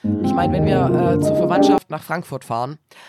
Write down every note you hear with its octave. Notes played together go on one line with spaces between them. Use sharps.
G#2
F3 C4
D#2
D#3 G#3
C3
F3 A#3
D3
G#3 D#4 G#4 D#5
F3
G#3 D4 G4 D5